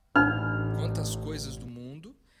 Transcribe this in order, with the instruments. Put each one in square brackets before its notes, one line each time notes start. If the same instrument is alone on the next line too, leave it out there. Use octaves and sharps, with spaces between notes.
[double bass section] A1 [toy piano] D4 D#4 B5 [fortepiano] F6